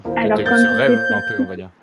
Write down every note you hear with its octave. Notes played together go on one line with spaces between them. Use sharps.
D#1 A#3 E4 C5
A#3 G6 A6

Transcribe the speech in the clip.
Alors, quand c'est un rêve j'étais un peu, on va dire.